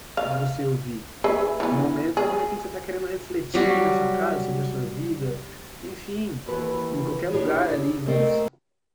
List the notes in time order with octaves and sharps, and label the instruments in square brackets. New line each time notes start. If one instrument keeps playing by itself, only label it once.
[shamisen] F5
G#4 B4 E5
E3 B3
G#4
[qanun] F#3 G3 F#4
[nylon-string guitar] D#2 E3 B4
D4 E4 G4 G#4 C#5
D3
C3 A3 C4 A#4 D#5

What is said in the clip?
de você ouvir. O momento é o momento em que você está querendo refletir na sua casa, sobre a sua vida, enfim, em qualquer lugar ali, mas